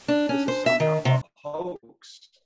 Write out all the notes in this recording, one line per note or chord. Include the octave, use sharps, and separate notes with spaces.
D4
C#4
C5
E5
D#3
C3